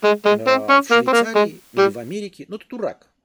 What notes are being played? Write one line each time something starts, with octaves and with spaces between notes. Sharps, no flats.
G#3
G#3
C4
C#4
A#3
C4
A#3
G#3
G3